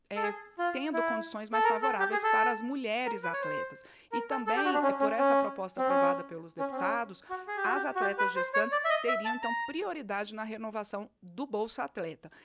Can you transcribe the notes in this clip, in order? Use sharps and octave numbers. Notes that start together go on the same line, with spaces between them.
A4
G#4
F4
E4
A4
A#4
A4
G4
G#4
A4
A#4
B4
C#5
C5
A#4
A4
A4
G4
F#4
D4
C#4
C#4
C#4
C4
C#4
C#4
C4
C#4
F#4
G#4
G4
F#4
G4
F#4
G4
B4
C5
C#5
D5
E5
D#5
E5
A5
A#5